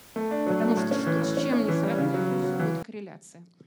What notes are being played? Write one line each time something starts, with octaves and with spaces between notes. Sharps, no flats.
A3
D4
F#3
A3
A2
C#4
E3
A2
C#4
C#4
E3
G3
C#3
F#3
B3
F#3
E3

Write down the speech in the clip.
Потому что, что с чем не сравнив, все будет корреляция